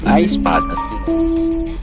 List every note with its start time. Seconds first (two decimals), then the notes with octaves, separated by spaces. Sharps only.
0.07 G#3
0.31 C#4
0.54 D6
0.77 A#5
1.08 E4